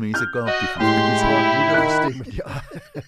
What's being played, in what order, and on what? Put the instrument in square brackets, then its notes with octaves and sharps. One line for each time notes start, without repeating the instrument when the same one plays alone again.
[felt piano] F6 G6
[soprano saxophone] F#4 [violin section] D#5
[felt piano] A2 [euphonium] G#3 [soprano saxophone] G4 [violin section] C6
[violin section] E4
[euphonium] D#3 [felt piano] F#6